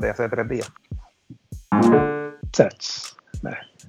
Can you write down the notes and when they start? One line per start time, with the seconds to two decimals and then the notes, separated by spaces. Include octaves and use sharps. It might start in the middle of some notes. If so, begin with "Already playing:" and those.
1.72 G#2
1.79 A#2
1.85 G#3
1.92 D3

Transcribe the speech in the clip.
de hace tres días. Bueno,